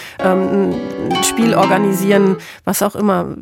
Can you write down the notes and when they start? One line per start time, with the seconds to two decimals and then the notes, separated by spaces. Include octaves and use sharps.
0.19 C#4 F4
0.71 G3 B3
1.11 C#3 C#4 F#4 G5 A5
1.41 E3
1.63 C4 A#5
2.11 G#4 A4